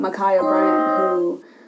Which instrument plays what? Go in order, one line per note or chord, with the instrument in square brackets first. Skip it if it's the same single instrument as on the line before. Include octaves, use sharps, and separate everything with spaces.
[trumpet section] C4 D#5 [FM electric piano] D#4 C#5 C6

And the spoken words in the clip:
Ma'Khia Bryant, who